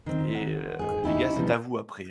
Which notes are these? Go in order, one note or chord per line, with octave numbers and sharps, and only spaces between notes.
D#3 C4
F#5
G#2 G#4
C#4 D#4 E4 G4
C3 F3 G3 B3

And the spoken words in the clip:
et euh, les gars, c'est à vous après.